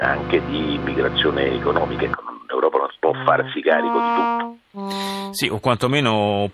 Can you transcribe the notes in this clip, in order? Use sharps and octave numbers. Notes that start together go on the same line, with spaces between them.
D2 B2 F3
C3
A#3
G3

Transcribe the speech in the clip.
anche di immigrazione economica. Ecco, L'Europa non può farsi carico di tutto. Sì, o quantomeno